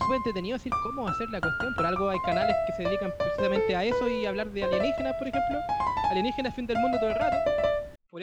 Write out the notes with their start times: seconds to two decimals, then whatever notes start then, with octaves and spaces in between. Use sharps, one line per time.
0.01 C6
0.72 D6
1.08 E6
1.43 F6
1.60 F6
1.78 E6
1.96 D6
2.14 C6
2.24 F5
2.32 E5
2.41 F5
2.49 E5
2.85 D5
3.20 D5
3.38 C5
3.55 A4
3.91 B4
4.62 C5
4.73 D5
4.80 E5
4.98 E5
5.33 F5
5.51 F5
5.69 G#5
5.80 C6
5.87 B5
5.97 A5
6.04 G#5
6.75 F5
6.93 E5
7.10 E5
7.21 F5
7.32 E5
7.46 D5
7.58 E5
7.64 D5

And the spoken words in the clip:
súper entretenido decir cómo hacer la cuestión. Por algo hay canales que se dedican precisamente a eso y hablar de alienígenas, por ejemplo. Alienígenas, fin del mundo todo el rato. Por